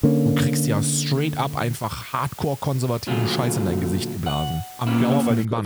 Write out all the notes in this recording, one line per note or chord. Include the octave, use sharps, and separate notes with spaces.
D3 A#3 C#4
A#2 D3 F#3 A3 F4 G#4
F#5
A#3 B3 C#4 E4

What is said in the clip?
Du kriegst ja straight up einfach hardcore konservativen Scheiß in dein Gesicht geblasen. Am Genau, weil, laufenden die, Band.